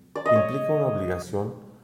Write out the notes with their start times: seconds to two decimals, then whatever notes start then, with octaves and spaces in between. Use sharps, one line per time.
0.15 D5
0.26 D#5
0.36 C#5